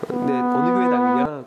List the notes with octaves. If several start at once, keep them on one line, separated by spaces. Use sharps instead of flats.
B3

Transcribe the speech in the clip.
네 어느 교회 다니냐?